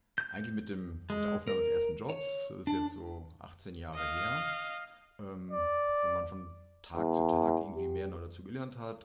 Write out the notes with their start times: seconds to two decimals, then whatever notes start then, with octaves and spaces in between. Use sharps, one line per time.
0.18 G6
1.10 G#3
1.48 A#4
2.10 C#5
2.67 D4
3.95 D#5 F5
5.51 D5
6.96 E2
7.76 G4